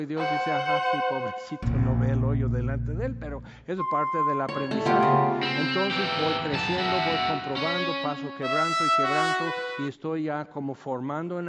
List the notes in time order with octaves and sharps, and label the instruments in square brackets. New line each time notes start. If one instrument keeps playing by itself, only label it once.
[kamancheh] C5 F#5
[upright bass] A#1 C#3
[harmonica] C6
[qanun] C#5
A3
B3 F4 G4
C#3
[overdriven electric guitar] C4
E3 G4
F#2 A5
F#4 E5
C#4
[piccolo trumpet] E5
F#4
B4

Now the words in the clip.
Y Dios dice, ajá, sí, pobrecito, no ve el hoyo delante de él, pero eso es parte del aprendizaje. Entonces voy creciendo, voy comprobando, paso quebranto y quebranto, y estoy ya como formando en